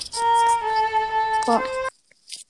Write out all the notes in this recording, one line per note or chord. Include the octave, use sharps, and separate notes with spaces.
A#4
A4
A4
C5